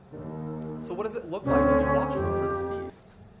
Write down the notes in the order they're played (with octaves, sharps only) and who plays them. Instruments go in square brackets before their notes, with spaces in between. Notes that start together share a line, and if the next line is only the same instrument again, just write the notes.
[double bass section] D#2
[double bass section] D2 D3 C4 [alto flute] C#4
[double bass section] F2 [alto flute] G4